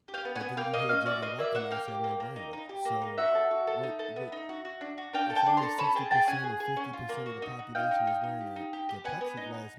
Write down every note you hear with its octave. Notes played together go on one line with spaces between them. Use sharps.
G4
F5 G5
B3
F#5 G#5
B3
A#3 F5 G5
A#3 D#5 F5
C#4 D#5 F5
F#4 D5 E5
F#4 D#5 F5
A#3 D5 E5
A#3 E5 F#5
A#3 F5 G5
G4
A#3
A#3
D#4
D#4
G4
A#3
D#4
F#4 E5 F#5
A4
F#4
A4
D#4
A4
B3
D#4
F#4
F#4
D4
F#4
D4 F5 G5
A4
G5 A5
D4
A#5 C6
A4
C#4 A5 B5
G#4 G5 A5
G#4 G5 A5
C#4 F#5 G#5
G#4
G#4
C#4
F4
A#3
F#4
D#4
F#4
D#4 F5 G5
D#4
D#4
D#4
G4
D#4
G4
G4
B3 F#5 G#5
B3
D#4
D#4